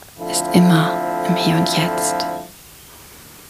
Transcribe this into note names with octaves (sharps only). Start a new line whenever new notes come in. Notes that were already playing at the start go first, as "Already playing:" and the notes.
D3 F3 A3 C4 E4 F4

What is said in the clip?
ist immer im Hier und Jetzt.